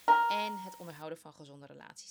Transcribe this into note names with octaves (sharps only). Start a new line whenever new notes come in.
A#4